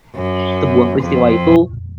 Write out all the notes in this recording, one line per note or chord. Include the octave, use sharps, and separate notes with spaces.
F#2
F2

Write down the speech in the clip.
sebuah peristiwa itu